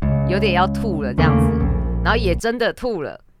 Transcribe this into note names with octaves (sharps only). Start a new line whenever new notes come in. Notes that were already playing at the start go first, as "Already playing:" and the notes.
C#2
D#2 C#3 A3 A#3
A#1